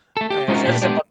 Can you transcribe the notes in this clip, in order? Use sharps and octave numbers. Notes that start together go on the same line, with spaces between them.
A3 A4
G4
G#3 C#4 D#4 F4 F#4 A#4
A#2 A3 D4 G4
G#3 A3 B3 D4 G4 D5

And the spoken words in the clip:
Ah, pues Eh, ya